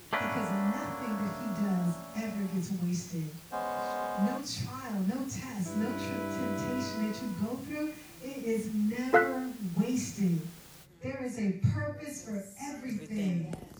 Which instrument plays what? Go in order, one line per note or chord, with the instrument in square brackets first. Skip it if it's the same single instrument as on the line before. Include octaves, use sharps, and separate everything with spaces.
[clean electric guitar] A3 A#3 C#4 D4 F#4 B4
[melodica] G#3 B3 C#4 C5
[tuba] G2 [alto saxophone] E4 [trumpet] B4
[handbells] F4 A4 F5 E6 F#6 B6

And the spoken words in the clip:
Because nothing that He does ever gets wasted. No trial, no test, no temptation that you go through, it is never wasted. There is a purpose for everything.